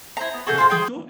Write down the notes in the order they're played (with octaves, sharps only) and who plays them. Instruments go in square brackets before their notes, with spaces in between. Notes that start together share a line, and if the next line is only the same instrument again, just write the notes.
[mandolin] E4 C5 A#5
B3
F#4 G#4 A4 G6
F4 G#4 C5
G#4 G5